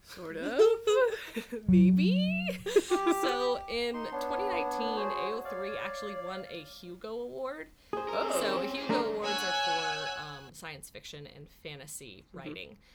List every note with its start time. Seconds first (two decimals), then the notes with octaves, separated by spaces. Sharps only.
1.68 F#3
2.90 G4
3.94 D#4 C6
4.12 B3 D4 C#5
4.96 F#4 G#4 C5
5.45 C#5 D5 F5
7.93 G#4 C5
8.08 A#4
8.22 C4 C#4
8.77 G#4 C5
8.89 A3 D4 A#4
9.22 C#5 F#5 G#5 E6 F#6 G#6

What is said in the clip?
Sort of. Maybe. so in 2019, AO3 actually won a Hugo Award. Oh. So Hugo Awards are for um, science fiction and fantasy writing,